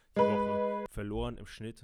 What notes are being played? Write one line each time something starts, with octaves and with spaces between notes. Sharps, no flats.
G#3 B4